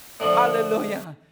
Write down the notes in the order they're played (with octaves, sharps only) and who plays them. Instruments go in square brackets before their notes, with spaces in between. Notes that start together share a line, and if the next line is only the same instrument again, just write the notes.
[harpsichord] A2 D3 F3